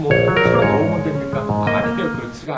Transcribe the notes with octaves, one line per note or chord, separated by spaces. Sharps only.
A#1 C#5
F#3
A#4
A#1
G#2 C#5
G#2
G#3
C#4
G#3
G#2
A#3 D#5
A#3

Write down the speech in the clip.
뭐 풀어 놓으면 됩니까? 아니에요. 그렇지가